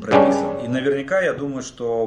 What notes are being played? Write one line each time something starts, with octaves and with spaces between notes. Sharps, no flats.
G2 C#3 G3 G#3 C#4 D4